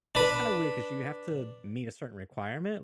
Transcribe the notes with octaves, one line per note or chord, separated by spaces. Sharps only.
D4 B4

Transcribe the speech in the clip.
it's kind of weird because you have to meet a certain requirement.